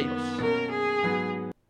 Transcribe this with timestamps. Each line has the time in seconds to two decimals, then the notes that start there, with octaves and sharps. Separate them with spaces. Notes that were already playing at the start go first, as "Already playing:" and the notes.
Already playing: F#2 D#3 A#3 B3
0.40 B2 A#3 C#4 A#4
0.71 G#4
1.03 G#2 F#3 B3 F#4